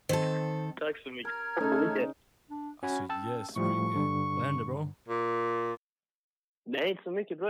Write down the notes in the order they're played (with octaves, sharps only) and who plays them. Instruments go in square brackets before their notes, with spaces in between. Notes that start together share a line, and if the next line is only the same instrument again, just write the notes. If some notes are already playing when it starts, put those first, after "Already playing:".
[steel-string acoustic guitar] D#3 A4 [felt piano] C4
[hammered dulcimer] A#4 [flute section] A#5 F6 G#6
[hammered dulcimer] C#3 D#4 [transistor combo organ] A3 C#4 [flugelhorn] A4
[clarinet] D4
[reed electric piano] C#4 F#4 B5 [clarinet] G#5
[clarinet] C#4 [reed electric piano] G5 A5 E6
[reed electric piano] A2 F3 G3 [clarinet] C#6
[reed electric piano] G2 D3
[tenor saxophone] A#2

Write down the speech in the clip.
Tack så mycket. Tack så mycket. Alltså yes, pregame. Vad hände bro? Nej, inte så mycket bro.